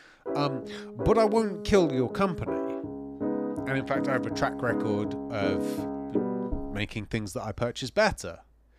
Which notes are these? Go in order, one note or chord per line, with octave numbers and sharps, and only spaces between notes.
C#4 E4 G4 B4
G#3
C#4 E4 G4 B4
G#3
C#4 E4 G4 B4
G#3
C#4 E4 G4 B4
C#2
C#3 G#3 B3 D#4
C#2
C#3 G#3 B3 D#4
C#2
C#3 G#3 B3 D#4
C#2
C#3 G#3 B3 D#4
C#2
B2 G3 B3
C#2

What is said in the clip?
um, but I won't kill your company. And in fact, I have a track record of making things that I purchase better.